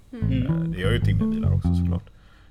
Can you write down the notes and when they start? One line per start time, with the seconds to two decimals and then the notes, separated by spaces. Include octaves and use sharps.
0.22 A1
0.49 E3
0.84 G#1
1.02 G#1
1.21 A3
1.44 F#1
1.65 F2